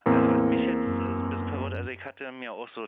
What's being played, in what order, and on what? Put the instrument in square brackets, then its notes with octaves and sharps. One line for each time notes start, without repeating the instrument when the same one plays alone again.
[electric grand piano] E2 A#3 C4 [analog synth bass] A2
[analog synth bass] F#2